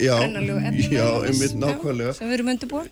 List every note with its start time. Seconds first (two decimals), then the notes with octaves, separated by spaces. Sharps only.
0.19 D4
0.36 C#3
0.51 G#3
0.68 D4
0.82 A1
0.98 A2
1.15 A2
1.30 A1
1.46 D4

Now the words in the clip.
brennanlegu efni. já, einmitt nákvæmlega Sem við erum undirbúin.